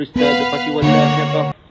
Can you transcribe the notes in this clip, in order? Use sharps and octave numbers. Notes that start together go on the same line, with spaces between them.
B3 B4 F5
D3 A#3 F#4 C#5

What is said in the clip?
السابقة واللاحقة